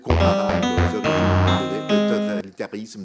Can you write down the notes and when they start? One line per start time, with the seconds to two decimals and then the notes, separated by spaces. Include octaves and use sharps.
0.10 E2
0.20 F2 G3
0.49 F2
0.63 B3
0.77 F2
1.04 F#2 D#3
1.47 C4
1.89 G#3